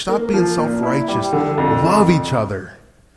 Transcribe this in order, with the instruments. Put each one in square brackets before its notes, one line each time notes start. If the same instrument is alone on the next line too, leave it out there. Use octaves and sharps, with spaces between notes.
[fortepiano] A#3
F3
A#2
E4
G3
D3
F2
F2